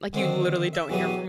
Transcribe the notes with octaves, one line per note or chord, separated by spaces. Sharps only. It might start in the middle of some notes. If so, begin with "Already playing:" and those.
D3 D#3 C4
E5
E2 B2 F#3 G3 D#6